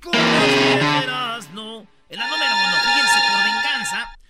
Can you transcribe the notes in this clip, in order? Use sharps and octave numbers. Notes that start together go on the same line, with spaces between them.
E3 A#3
C3 G#4
D3
G#5 A#5 F6 A6